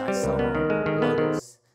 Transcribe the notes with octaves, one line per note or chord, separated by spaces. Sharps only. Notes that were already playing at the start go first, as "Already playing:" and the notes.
Already playing: C4
G3
B4
C#2 A#4
B4
B3 A#4
D#3
G#3 A4
D#3 G#4
B3 A4
A#4
D#3 C5